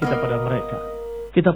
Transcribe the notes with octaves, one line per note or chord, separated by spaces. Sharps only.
A#3 B3 A#4 D#5 F6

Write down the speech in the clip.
kita pada mereka. Kita